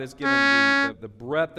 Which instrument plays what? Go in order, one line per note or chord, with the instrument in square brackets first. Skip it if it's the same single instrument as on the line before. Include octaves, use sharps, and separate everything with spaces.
[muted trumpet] C#4